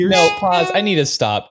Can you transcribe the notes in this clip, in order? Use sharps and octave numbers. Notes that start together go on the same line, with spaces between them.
G#4
F#4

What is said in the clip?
No, pause. I need to stop.